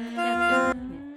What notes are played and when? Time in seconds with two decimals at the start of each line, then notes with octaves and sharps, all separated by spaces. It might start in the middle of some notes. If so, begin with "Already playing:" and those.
0.17 F4 F5
0.40 F5
0.51 C4